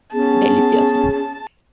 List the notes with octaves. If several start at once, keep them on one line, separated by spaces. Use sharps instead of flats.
B3 C#4 G#4 A5